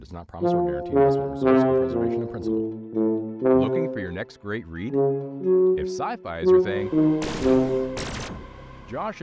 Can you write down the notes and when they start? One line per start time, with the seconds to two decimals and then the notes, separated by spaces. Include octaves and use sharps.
0.42 F3
0.93 C#3
1.42 C3
1.92 A#2
2.43 A2
2.93 A2
3.43 C3
4.92 C#3
5.42 F#3
6.43 F#3
6.92 D#3
7.42 C3